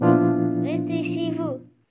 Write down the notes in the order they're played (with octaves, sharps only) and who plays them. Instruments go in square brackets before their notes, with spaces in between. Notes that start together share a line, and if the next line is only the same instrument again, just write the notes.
[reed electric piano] A#2 F3 B3 D4 E4 F4